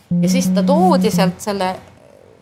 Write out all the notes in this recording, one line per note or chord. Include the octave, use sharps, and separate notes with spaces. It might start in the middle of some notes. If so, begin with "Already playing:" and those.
F3
F#3
F#3
F3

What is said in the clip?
ja siis ta toodi sealt selle